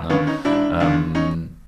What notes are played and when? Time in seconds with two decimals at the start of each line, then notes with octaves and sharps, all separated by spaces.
0.10 D#2 D3 B3 C#4
0.27 C#4 D#4
0.45 E1 D4 E4
0.80 D#2 D3
1.15 C#4 D#4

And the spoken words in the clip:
Ne? Ähm,